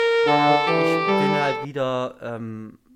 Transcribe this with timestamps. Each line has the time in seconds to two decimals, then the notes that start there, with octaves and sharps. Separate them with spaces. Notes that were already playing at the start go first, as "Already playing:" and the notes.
Already playing: A#4
0.26 D3 A4
0.67 E3 G4
1.07 G3 A4